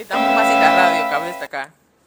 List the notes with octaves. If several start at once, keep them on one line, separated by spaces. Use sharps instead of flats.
A3 C#4 B4 E5 F5 G5